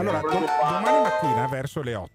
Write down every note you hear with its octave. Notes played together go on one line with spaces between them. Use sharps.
D#4
F#4 A#4
A4 F#5
C5 D#5
A4 D#5
C5 D#5
A4